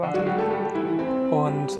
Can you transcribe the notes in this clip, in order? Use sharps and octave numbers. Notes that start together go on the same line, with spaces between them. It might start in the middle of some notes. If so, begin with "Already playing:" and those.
D3 D4
F#3 F#4
G3 G4
A3 A4
G3 G4
E3 E4
C4
G3 G4